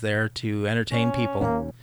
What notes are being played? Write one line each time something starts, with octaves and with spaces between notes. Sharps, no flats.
C#4
D#2 A#3 C#4